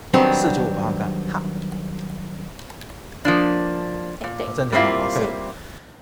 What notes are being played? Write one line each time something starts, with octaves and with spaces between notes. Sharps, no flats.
D#3 F#3 G3 B3 C4 D4
F3 A#3 D4
A#2
G3 A#3 C4 D4 E4 F4